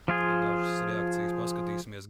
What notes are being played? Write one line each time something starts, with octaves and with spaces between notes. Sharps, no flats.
F3 F4 G#4